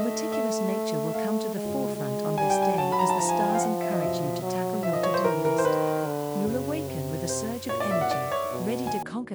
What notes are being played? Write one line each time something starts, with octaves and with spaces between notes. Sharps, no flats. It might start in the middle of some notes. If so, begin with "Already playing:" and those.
Already playing: A3 D#5 E5
E5
E5
A3 F5
G#3
G#3
G3 G#5
G5
G#5
F#3 A5
B5
A#5
A5
F3 A#5
G#5
G#5
G5
F5
F#5
E5
D#5
E5
F#3
F3 E5
D#5
C#5
C5
E3 A#4
A#4
C5
D#3 B4
D3
C#3
C3
C5
A#2 C#5
D5
E5
F#5
D5
C#5
B2
G#5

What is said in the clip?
meticulous nature will come to the forefront on this day as the stars encourage you to tackle your to do list. You'll awaken with a surge of energy, ready to conquer